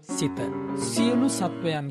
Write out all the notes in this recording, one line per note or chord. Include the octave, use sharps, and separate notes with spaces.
F#3 C#4
F#2
C#3 G3
F#2
C#3 G3
A#2
A#3 C#4 E4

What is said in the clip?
සිත. සියලු සත්වයන්